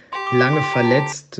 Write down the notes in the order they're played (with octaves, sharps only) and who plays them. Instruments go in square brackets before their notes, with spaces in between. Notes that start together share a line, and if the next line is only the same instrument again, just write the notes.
[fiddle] G4 [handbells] C6
[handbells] D6
D6
C6
C6
A#5
A5
G5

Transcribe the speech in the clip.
lange verletzt.